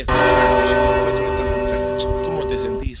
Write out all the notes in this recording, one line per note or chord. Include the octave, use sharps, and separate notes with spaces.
G2 B2